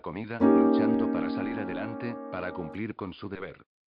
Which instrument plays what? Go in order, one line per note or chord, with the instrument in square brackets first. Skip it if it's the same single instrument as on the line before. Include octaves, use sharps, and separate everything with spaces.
[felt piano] A#3 C#4 D#4 G4